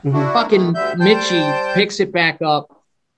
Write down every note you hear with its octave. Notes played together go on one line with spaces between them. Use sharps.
D4 E4 F#4
D#3 A3 B3
D2 D3 G3 E5 G6
G3 C5 G5 A5 G6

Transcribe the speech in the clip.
Mhm. Fucking Mitchie picks it back up,